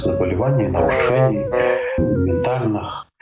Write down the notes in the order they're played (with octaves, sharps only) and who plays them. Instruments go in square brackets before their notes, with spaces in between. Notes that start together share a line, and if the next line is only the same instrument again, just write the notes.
[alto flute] C#5
C5
[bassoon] C#3 [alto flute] B4
[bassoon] C3
[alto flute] A#4
[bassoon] B2
[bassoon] C3 [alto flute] A4
[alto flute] C#5
B4
[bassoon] B2 [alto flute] C5
[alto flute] B4
C5
A#4
B4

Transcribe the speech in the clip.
заболеваний, нарушений ментальных.